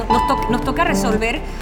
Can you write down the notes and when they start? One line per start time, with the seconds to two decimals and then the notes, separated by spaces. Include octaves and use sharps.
0.09 D3 A5 B5
0.49 D3
0.89 G3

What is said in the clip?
Nos, to- nos toca resolver